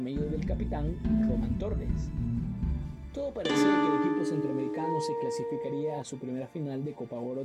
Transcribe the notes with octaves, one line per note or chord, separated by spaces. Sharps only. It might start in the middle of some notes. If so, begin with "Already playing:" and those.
F3
G3
A#1
C#2
A3
F#1
F#3
A#1
D3
A#2
G3
C#2
D4 D#4 G#4 D5
A#4 A#5